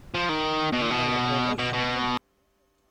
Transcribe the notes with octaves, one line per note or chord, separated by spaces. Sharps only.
F3
D#3
B2
A#2
B2
B2
B2